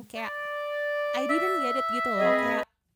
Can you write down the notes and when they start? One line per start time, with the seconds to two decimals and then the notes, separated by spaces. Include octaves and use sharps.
0.16 D5
1.30 E5
2.20 C4 G#4 B4 D#5